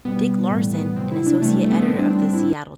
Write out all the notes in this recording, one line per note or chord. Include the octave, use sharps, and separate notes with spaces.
B2 G3 B3
A2 E3 G3 A3
B3
C3 F#3 C4
E4
D4
C3 E3 G3 A3
A3
B3
A3
A2 G3 C4
D4
C4
D4
A2 F#3 E4